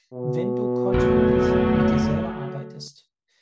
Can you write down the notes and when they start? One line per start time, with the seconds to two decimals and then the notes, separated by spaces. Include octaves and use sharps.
0.13 B2
0.93 F#1 E2 F#3 A3